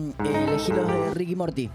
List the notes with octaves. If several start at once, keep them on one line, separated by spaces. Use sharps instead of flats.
G#2
D#4
A4
G#2
G4